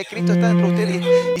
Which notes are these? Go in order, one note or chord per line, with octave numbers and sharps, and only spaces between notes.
F3
B4